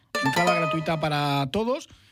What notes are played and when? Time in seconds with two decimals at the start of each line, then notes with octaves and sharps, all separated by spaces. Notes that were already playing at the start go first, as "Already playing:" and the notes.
0.15 D5
0.25 A5
0.36 B5
0.47 D#5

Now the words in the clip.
entrada gratuita para todos.